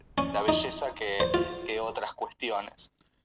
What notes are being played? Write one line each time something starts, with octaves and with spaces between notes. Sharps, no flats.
C#4
D#4
C5
F4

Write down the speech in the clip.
la belleza que, que otras cuestiones.